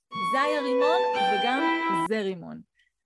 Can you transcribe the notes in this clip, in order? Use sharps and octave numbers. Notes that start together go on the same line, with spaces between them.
C#6
B4
A5
G5
E4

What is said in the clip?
זה היה רימון וגם זה רימון.